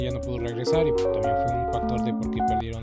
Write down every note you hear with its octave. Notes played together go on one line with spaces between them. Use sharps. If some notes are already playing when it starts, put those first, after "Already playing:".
Already playing: C#5
C#4
C#4
F4
A4
C#4 A#4
C#4
F#4
A4 C#5
C#4 F5
C#4
F#4
A4
A3
A3
C#4
F#4
A3 F#5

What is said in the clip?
ya no pudo regresar y también fue un factor de por qué perdieron